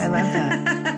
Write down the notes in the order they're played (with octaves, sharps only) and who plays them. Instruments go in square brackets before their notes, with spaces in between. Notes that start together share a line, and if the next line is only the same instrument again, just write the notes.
[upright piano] D3 A3 D4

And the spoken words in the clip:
I love that.